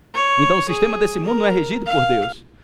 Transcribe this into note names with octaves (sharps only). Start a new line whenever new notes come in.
C#5
G#4
A#4
F5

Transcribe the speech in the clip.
Então o sistema desse mundo não é regido por Deus.